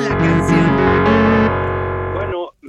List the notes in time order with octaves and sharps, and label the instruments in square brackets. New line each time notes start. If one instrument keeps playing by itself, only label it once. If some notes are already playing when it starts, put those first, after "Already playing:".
Already playing: [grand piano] C#3
F#1
[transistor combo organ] E3
[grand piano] F#1
[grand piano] F#2 [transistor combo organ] E3
[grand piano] C#3
[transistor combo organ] F#3
[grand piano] F#1
[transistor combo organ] A3 [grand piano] C#4
[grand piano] B2